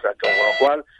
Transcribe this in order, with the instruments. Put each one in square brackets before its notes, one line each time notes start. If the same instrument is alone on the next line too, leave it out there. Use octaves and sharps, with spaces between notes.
[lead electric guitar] E5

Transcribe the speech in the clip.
sea, con lo cual